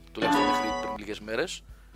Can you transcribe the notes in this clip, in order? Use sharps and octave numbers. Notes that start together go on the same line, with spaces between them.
F3 D4 D5
B3 G#4 C#5 B5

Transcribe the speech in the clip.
Τουλάχιστον μέχρι πριν λίγες μέρες.